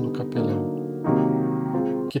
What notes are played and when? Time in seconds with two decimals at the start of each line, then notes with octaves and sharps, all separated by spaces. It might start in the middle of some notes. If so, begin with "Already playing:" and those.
Already playing: D3 G3 B3 D#4 G4
0.35 D3 F#3 A#3 D#4
1.04 C3 D#3 F#3 A#3 D#4
1.74 G#3 C4 F4